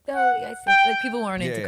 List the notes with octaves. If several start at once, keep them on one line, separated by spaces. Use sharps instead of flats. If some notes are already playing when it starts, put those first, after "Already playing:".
F#5
G5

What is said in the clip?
Oh, I think like people who aren't Yeah, into yeah.